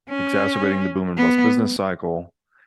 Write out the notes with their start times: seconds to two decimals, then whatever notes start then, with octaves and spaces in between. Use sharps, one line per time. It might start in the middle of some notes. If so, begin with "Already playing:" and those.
0.09 C#4
1.17 B3